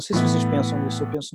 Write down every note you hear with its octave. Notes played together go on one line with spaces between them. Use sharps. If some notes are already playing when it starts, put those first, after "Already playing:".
A2 E3 B3 E4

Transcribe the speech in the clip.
sei se vocês pensam nisso. Eu penso